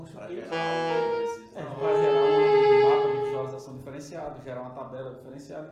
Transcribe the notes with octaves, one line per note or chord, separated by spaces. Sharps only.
E3
A#4
G#4 A4